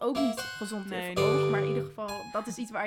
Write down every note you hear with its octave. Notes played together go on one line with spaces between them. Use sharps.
A#3 E4
C5 F#5 C#6
G2 D3 D5 D#6
G#5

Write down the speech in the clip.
ook niet gezond Nee, is. niet Ook, maar in ieder geval, dat is iets waar